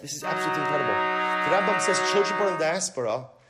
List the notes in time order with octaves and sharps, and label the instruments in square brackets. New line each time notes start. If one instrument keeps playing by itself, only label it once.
[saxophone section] F#3 [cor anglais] D#4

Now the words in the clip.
This is absolutely incredible. The Rambam says children born in the diaspora